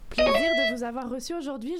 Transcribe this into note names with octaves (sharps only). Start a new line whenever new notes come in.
D#5
C#5
E5